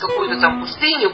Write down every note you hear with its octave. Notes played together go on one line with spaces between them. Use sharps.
B4
F#4
B3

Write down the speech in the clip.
какую-то там пустыню,